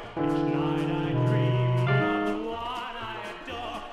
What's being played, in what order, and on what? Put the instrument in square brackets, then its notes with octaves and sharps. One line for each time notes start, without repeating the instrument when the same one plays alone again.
[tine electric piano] D3 E3
[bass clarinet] B2
[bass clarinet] C3 [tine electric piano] G#3 D5 F5
[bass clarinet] D#4